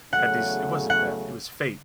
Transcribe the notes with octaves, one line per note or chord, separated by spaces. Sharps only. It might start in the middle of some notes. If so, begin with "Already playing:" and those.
E2 C#3 F#3 A3 C#4 F#5
F#5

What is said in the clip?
had these. It wasn't Path. It was Fate.